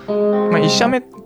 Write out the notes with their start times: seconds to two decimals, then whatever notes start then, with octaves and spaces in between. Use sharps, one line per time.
0.08 G#3
0.33 C4
0.57 C2